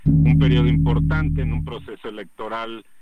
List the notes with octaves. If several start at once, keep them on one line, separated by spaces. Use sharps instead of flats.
E1 D#3 A3 C#4